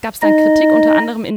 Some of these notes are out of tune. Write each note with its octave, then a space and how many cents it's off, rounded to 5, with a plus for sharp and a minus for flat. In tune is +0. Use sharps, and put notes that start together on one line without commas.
D#4 +0 D#5 -10